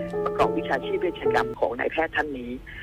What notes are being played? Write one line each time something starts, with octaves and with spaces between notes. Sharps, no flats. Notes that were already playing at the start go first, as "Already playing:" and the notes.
Already playing: A2 F3 D5
G#4
A2 F3 A4
G#4
B2 A4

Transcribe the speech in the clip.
ประกอบวิชาชีพเวชกรรมของนายแพทย์ท่านนี้